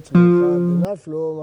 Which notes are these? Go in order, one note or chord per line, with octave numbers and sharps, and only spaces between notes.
F3